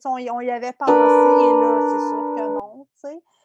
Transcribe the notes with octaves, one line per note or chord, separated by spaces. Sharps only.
D4 A#4 B4